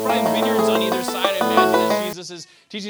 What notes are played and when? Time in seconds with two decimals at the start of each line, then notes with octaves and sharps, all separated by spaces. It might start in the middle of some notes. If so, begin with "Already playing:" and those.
Already playing: A2 A3
0.09 A#3
0.26 D#3
0.42 C4
0.59 G#4
0.75 C5
0.92 B3
1.08 A4
1.24 D5
1.41 A2 A3 B3
1.57 F#4
1.74 B4
1.90 G#3